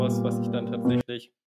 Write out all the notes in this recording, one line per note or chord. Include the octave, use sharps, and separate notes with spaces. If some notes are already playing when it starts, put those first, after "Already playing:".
Already playing: A#2 G3 B3
B2